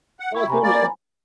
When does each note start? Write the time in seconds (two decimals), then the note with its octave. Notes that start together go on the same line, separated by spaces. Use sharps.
0.20 F#5
0.35 E4 G5 C#6
0.48 C3 G#5 A#5 B5
0.63 A#3 D5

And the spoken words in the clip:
2-1.